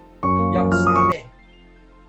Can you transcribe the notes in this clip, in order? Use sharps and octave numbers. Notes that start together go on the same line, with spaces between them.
F#2 C#6
A#3
F#2
F3 F6
D#6
C#6